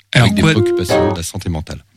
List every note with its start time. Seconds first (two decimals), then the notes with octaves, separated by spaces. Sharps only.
0.24 G#3
0.54 F4
0.89 F2 F#3 D#4 G4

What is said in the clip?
Alors avec des préoccupations de la santé mentale.